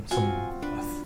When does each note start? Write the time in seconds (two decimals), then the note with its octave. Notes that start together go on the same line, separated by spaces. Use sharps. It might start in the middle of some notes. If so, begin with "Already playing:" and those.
0.11 C4 F4 F#4 G#5
0.62 D4 B4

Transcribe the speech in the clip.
some, I, th-